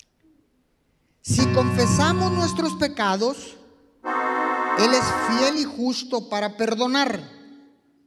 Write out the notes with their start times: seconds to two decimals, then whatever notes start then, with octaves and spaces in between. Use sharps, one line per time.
1.39 G2 B2 F#3 G3 B3 C6
4.05 B3 C4 D#4 F#4 A4 C5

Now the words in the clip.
si confesamos nuestros pecados, Él es fiel y justo para perdonar